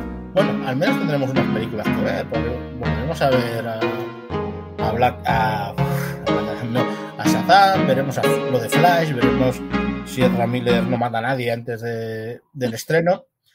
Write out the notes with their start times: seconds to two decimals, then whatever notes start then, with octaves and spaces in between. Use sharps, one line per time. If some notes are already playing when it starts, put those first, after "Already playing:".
Already playing: B1 B2 A#3 D#4
0.37 D#3 G#3 C#4
0.87 D#3 G#3 C#4
1.35 F2 C#3 G#3 B3 F4
1.85 F2 C#3 G#3 B3 F4
2.34 D#2 D#3 A#3
2.83 D#2 D#3 A#3
3.32 B2 A#3 F4 B4
3.81 B2 A#3 F4 B4
4.30 F2 D#3 G#3
4.79 F2 D#3 G#3
5.28 C#2 C#3 F3
5.78 C#2 C#3 F3
6.27 D#3 G#3 D#4 G#4 C#5
6.76 D#3 G#3 D#4 G#4 C#5
7.25 G#2 D#3 F#3 A#3 D#4
7.74 G#2 D#3 F#3 A#3 D#4
8.23 D#3 A#3 C#4 G#4 C#5
8.72 D#3 A#3 C#4 G#4 C#5
9.21 B1 B2 G#3 C#4 G#4
9.70 B1 B2 G#3 C#4 G#4
10.19 A#1 A#2 F#3 A#3 F4
10.68 A#1 A#2 F#3 A#3 F4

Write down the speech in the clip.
Bueno, al menos tendremos unas películas que ver, porque volveremos a ver a, a Black, a, a Black Adam, no, a Shazam, veremos a, lo de Flash, veremos si Ezra Miller no mata a nadie antes de- del estreno.